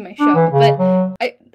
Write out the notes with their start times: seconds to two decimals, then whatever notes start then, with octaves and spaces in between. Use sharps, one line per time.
0.20 D4
0.35 E3
0.51 C#3
0.79 F#3